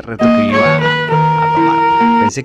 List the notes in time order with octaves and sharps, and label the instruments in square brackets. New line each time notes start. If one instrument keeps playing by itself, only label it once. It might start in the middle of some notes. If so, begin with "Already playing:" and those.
[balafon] A#3 [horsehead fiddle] D#5
[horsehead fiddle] C#5
[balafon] D#3
[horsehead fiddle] B4
[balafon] D#3 [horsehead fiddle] A#4
[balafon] E4
A#3